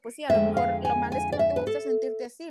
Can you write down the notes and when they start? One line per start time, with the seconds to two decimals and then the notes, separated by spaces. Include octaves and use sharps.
0.29 F2 D3 G#3 E5
0.57 F5
0.85 G#5
1.12 G#5
1.32 D5
1.39 E5
1.56 B4
1.67 A4